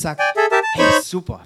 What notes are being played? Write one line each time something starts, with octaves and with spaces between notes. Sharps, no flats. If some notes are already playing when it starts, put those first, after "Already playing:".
D5 G5 G#5
G#4 A4 E5
G4 A#4 E5 A5
A5
D#4 C5 C#5 B5 C#6